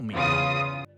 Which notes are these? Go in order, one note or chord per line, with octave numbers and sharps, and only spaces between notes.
E2 C#3 F4 D#6